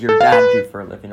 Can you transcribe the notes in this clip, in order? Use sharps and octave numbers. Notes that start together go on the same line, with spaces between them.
A4
F5
B4